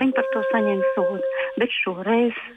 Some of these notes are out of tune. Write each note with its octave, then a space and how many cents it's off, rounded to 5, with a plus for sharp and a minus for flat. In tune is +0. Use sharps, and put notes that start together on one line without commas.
C5 +25